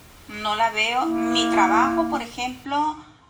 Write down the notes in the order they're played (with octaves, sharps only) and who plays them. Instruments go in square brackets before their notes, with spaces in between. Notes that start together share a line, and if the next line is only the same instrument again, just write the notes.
[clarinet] A#3 [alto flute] E4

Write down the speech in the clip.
no la veo. Mi trabajo, por ejemplo,